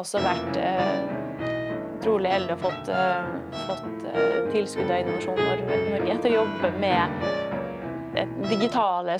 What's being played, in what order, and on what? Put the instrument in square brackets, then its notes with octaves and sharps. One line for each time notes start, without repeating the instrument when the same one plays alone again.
[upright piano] F1 E2 C#3 F3 A#3 [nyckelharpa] E5
[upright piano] E2 C#3 F#3
[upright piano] D#2 C#3 E3 G3 [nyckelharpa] D5
[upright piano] E2 C3 D#3 G#3 C#4
[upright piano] B1 A2 E3 [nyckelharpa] D#5
[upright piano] G1 G2 E3 A3 C#4
F2 C#3 F3 A#3
[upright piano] F#2 C#3 F3 A#3 [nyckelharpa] E5
[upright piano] E1 D#2 D3 [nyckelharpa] E5
[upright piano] D2 C#3 F#3 A3 [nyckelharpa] F5
[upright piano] F1 E2 C#3
[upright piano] E1 D#2 D#3 [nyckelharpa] E5
[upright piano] A2 F3 A3
[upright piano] E2 C#3 F3 A#3 [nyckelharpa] A#4
[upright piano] G#2 D#3 G#3 C4
[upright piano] F#1 F2 D3 G3 B3 [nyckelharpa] A4
[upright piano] A1 G#2 F3 [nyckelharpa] A4
[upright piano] C2 B2 G#3 [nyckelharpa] G#4
[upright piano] G#1 F#2 C#3 [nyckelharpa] A4
[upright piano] A2 F3 A#3 D#4
[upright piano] G1 G2 E3 A3 [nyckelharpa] B4
[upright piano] G#1 F#2 D#3
F1 D#2 D3 G3 A#3
[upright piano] A#1 A#2 F3 G#3 C#4 [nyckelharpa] D5
[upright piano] C#2 C#3 F#3 A#3 C#4
E2 C3 E3
B1 A2 E3
[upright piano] D2 C3 F3 [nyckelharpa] E5